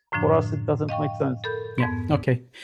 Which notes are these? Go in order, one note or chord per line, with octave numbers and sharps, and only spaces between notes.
F#2 A2 D3 F3 D4
D#5 F5 G5 C#6
A4 A#4 B5 G6
F2 G#2 B3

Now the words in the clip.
for us it doesn't make sense. Yeah. Okay.